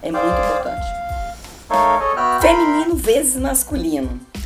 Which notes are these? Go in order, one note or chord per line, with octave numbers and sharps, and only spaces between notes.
G#4 C5 D5 F5 G5
F5
A3 D#4 A4 A#4 C#5 F5
G#4 A4 C#5 D#5
B3 F#4 E5 G5 F6 F#6
E4 A#4 G5 B5 C6